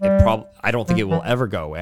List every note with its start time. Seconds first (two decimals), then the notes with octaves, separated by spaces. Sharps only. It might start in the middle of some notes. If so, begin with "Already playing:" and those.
0.02 G3
0.88 F3
1.10 E3